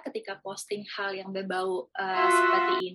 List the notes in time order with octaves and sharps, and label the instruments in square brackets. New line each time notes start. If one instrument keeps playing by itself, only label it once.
[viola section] F4 F#4 E5 [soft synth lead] C6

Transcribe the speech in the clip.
ketika posting hal yang berbau uh, seperti